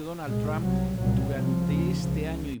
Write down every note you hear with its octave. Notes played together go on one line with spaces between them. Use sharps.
C2 A#2 G#3
C2 C3 F#3
C2 A#2 F#3
C2 C3 F3
D#2 C#3
C#2 C#3